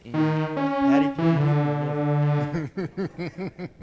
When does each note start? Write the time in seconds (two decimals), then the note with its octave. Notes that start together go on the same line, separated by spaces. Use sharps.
0.14 D#3
0.57 C#4
1.18 E3
1.36 D3